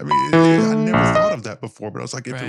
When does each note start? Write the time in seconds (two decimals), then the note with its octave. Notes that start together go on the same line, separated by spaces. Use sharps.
0.11 B5
0.33 E3
0.58 A3
0.94 A#1
1.15 D#5